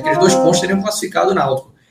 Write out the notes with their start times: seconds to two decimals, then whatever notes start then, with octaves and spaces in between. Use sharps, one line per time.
0.03 D#4
0.15 F4
0.26 C4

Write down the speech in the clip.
Aqueles dois pontos teriam classificado o Náutico.